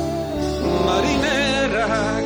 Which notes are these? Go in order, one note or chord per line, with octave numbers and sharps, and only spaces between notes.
F2 G#2 C3 F3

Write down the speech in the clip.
Marinera